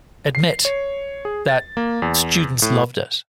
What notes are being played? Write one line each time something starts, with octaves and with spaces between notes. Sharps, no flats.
C7
C#5
G#4
A6
A#3
E2
A2